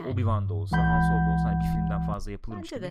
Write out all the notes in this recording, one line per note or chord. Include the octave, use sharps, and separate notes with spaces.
G2
C2 E3 G#3 F#5 B5 G6